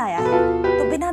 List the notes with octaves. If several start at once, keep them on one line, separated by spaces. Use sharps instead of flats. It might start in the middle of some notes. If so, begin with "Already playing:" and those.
B2 A4
B4
F4 A4
G4 B4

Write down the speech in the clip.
आया है तो बिना